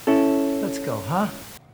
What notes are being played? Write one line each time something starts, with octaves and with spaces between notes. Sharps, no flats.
C#4 E4 A4